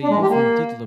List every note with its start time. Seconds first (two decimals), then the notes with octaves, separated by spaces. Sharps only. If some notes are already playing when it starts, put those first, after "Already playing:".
0.03 D4
0.09 G#3
0.16 E3
0.23 G4
0.29 A#3